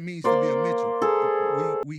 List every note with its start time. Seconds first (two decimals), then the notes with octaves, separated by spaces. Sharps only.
0.24 A#3 C5 D5
1.02 G#4 A4